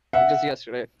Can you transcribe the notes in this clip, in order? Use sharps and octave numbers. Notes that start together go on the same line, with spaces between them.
E5 F#5